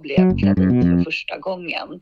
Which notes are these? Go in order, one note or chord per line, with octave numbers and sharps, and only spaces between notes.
F#3
F#1
G2
F#2
B2
F2